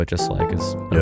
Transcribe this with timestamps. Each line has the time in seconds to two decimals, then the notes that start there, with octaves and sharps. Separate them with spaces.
0.19 E3 G4 G5
0.40 A4 A5
0.50 G1
0.60 C5 C6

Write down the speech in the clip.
it just like is a Yeah.